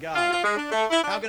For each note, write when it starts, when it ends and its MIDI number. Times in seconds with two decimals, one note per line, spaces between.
0.15 0.29 65
0.31 0.39 65
0.43 0.54 56
0.56 0.70 62
0.71 0.84 57
0.90 1.00 64
1.02 1.16 62